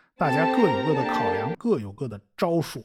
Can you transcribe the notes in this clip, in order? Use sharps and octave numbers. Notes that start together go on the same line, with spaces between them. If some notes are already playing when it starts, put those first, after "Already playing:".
C4 G4 A4 A5
A#4 A#5
A#3 D4 G4 A4 A5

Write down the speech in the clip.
大家各有各的考量，各有各的招数。